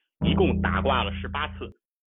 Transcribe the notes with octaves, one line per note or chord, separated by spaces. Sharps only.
A1 E2 E3 G3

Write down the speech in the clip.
一共打挂了十八次。